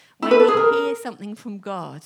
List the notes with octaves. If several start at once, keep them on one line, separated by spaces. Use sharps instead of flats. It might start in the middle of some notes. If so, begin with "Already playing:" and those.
E4
B4
A4
G#4
A#4